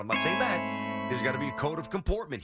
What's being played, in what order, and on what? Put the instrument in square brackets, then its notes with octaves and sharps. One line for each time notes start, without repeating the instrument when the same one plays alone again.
[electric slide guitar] G#2 C4 E5 [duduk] A3 [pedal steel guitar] C5 C#5 G#5 [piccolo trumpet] B5